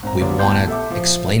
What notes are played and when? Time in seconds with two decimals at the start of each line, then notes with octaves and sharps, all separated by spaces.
0.03 G#1 A#5
0.20 D3 G3 A#3 B3 C#4 D4
0.39 A1 E2 A5 C6 G6
0.68 A4 E5 D6
0.90 F3